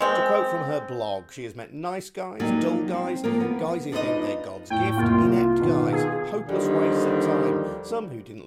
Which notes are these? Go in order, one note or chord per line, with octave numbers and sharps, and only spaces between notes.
G#3 C4
F#3 A#3 D#4 G4 D5 G#5
C4
F3 A#3 A#4
B3
D4 D#4 F4 B4 D5 D#5
A2 G5
C2 A#3 F4
B2 D#3
G#4
D#2 D3 D#3 F3 G3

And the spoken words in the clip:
To quote from her blog, she has met nice guys, dull guys, guys who think they're God's gift, inept guys, hopeless wastes of time, some who didn't